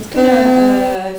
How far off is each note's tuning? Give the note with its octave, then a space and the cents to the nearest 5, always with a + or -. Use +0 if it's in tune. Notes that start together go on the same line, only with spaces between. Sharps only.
C4 -45